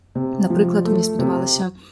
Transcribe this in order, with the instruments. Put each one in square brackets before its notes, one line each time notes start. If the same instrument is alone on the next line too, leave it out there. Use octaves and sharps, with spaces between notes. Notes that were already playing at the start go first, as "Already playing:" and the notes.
[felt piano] C3
F3
A3
C3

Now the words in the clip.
напрыклад мне спадабалася